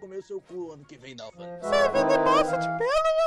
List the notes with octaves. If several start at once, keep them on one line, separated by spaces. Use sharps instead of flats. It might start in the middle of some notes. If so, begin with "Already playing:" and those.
F3
F2 G#3 F#4 B4 E5
D#3 C4 D#4 E4 B4
E3 F5